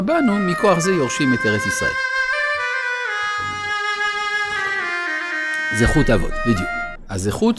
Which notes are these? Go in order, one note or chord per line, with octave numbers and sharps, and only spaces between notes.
F5
D#5
D5
C5
D5
B4
C5
B4
G#4
G4
F4
D#4
F4
D#4
D#5
F5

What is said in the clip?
בנו, מכוח זה יורשים את ארץ ישראל. זכות אבות, בדיוק. הזכות